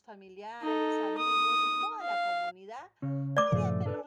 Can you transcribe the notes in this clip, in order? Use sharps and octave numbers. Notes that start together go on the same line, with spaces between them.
D#4 A4
D#6
F5
C#3 C#4
D5 D6
G2 A#2 C#3 F3 A3
D4 A4 B4